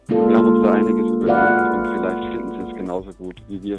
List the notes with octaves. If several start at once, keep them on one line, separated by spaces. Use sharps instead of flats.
G#3 A#3 D4 F4 A4
F4 F#4 B4 D5 F5 F#5